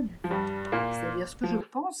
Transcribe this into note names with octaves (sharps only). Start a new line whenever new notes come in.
F3
G2 G3
A#2 A#3
F3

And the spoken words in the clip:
du tout. C'est-à-dire ce que je pense,